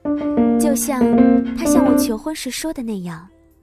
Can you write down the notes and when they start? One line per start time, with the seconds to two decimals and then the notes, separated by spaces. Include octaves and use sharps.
0.05 D4
0.21 D4
0.37 A#3
1.01 A#3
1.13 A#3
1.18 C4
1.65 D4
1.76 C4
1.86 D4